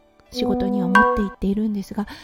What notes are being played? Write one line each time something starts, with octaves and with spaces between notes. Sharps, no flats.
B3
B5 C#6 G6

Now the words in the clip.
仕事には持って行っているんですが